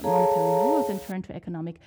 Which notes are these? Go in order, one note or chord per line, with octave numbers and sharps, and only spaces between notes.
G#4 A4 C#5 F5 A5 A#5